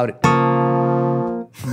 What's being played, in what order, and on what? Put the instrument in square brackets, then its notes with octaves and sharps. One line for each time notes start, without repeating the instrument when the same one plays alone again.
[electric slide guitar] C#3 [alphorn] F3 [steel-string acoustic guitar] A#3 [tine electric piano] A5 C#6 D#6